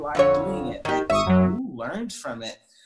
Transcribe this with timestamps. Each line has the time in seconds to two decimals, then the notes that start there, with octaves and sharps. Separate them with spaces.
0.15 F2 D3 C#5
0.85 D#3 G4
1.10 G#1 E5 C#6 D#6
1.26 F#2 F#3